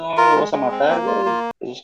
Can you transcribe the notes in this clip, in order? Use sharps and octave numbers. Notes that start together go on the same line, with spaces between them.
F4 A#4
G#3
G#3
C4
A#3
F4
A#3